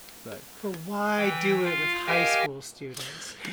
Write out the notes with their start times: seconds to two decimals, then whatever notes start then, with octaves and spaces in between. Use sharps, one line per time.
1.18 E3 G5
1.65 F4 F5
2.07 G4 A#4 D#5 F5 G5 G#5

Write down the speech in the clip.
but But why do it with high school students?